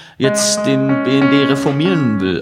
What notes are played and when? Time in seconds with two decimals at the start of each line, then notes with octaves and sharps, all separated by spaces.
0.24 G#3
0.57 G#3
0.89 C#4
1.21 C#4
1.53 C#4
1.85 C#4